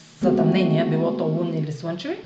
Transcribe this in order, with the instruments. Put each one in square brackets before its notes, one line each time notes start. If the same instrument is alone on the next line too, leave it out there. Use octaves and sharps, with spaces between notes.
[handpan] G#3 A3 B3 C4 F#4 G4